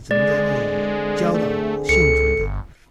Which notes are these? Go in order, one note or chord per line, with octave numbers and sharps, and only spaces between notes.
D3 G#3 C4 G#4 D5
A3
C#2 A4 C#7
G1